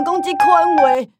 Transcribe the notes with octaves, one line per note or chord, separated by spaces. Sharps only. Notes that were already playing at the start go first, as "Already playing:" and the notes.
Already playing: G5
G#5
G5